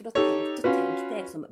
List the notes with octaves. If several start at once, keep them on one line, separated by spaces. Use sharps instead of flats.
D#4 G4 A4 C#5
C#4 F4 F#4 B4